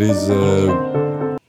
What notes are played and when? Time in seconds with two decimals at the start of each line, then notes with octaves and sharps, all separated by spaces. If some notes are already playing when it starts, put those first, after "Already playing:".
Already playing: D#4 D#5
0.09 D4 D5
0.17 D#4
0.29 C4 C5
0.42 D3
0.49 A#4
0.68 C4 C5
0.94 D3 A4
1.20 C4 A4